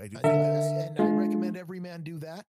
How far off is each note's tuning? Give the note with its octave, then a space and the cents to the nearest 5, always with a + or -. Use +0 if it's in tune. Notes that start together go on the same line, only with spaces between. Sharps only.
D3 +0 A#4 -45 E5 +0
G#3 +40 D4 +15 F4 -5